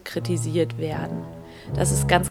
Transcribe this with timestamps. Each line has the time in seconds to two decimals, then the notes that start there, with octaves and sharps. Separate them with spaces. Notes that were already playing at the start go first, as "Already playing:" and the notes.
0.14 A#2
0.91 E2
1.65 C#2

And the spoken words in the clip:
kritisiert werden. Das ist ganz,